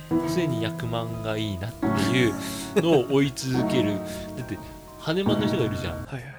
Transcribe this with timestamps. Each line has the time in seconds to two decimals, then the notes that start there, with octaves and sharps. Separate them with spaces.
0.11 E3 B3 E4
1.82 A2 F#3 C#4
3.54 F#3 A3 D#4
5.26 B2 A3 D#4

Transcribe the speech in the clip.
常に役満がいいなっていうのを 追い続ける。だって羽マンの人がいるじゃん。はいはい。